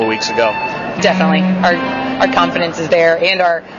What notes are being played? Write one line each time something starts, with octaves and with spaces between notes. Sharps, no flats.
A5
F#3
C4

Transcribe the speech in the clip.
of weeks ago? Definitely. Our our confidence is there and our